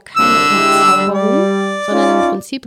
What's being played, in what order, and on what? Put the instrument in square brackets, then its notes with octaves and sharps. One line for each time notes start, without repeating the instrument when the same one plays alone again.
[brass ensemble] C2 F#2 [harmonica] D3 E6
[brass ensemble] G#3 E4 G4
G3
[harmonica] D5
[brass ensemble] C#4 D#4 F4